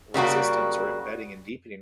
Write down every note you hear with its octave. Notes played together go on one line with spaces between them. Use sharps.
C#3 G3 A#3 F#4